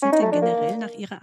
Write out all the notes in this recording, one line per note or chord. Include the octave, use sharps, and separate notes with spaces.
C#4
D#4
A3
D4
A#3